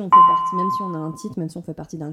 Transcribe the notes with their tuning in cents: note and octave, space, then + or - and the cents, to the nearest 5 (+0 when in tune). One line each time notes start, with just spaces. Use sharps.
C6 -20